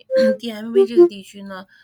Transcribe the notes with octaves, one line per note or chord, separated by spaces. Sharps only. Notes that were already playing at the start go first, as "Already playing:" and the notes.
C5
G4
F4